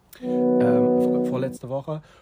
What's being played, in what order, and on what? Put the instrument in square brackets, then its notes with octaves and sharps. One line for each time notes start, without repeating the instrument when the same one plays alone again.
[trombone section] D#3 F#3 B3